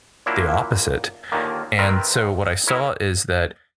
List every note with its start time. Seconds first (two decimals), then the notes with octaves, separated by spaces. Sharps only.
0.26 A#2 F#3 A#3 D4 E4
1.32 D#2 A#2 D3 D#3 A#3
1.78 C3 D#3 C4 A#4 B4
2.67 E4 A#4 C#5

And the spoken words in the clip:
the opposite? And so what I saw is that